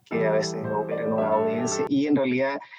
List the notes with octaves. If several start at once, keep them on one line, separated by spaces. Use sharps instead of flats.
E2 E3 G3 A4
C5
D5
G2 G3 E5
A4
G4
A4